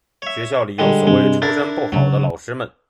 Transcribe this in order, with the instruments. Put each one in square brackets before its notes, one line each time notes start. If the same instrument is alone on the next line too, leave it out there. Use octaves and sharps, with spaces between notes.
[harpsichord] C#5 E5
D3 G3 G#3
[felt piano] G2 C3 [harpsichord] G#3
[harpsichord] D4 E4 A#4 [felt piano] A6
[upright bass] C#3 D4 [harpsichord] F#3